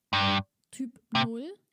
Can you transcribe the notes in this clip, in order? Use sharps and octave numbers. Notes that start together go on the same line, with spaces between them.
G2
C3